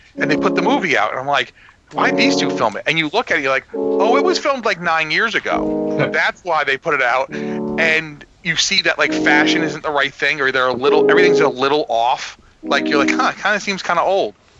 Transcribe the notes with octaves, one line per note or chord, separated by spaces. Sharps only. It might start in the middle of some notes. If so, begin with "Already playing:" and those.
F3 G#3 C#4
D3 F#3 A#3 C#4
G#3 C#4 F#4 A4
D#3 G#3 B3 D#4
D3 F#3 A3
C#3 F#3 A#3 D#4
D3 G3 C4 D#4 G#4
G3 B3 D#4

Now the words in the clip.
and they put the movie out. And I'm like, why these two film it? And you look at it, you're like, oh, it was filmed like nine years ago. That's why they put it out. And you see that like fashion isn't the right thing, or they're a little, everything's a little off. Like you're like, huh, kind of seems kind of old